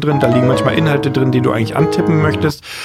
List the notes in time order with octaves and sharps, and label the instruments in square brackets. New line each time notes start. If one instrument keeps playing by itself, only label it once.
[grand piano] G#2 G#5
E5
G#2 D#5
B4
A2 C#5
C#5
A2
A4
G#2
G#2
G#2
D#3
D#3 G#4
G#2
F#2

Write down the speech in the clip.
drin, da liegen manchmal Inhalte drin, die du eigentlich antippen möchtest